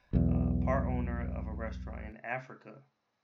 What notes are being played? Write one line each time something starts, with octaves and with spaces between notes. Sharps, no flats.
B1 E2